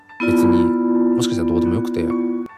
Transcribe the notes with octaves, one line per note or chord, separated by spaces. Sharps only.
B3 E4 F4 D5 B5